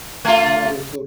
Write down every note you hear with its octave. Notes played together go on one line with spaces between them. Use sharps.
A3 F4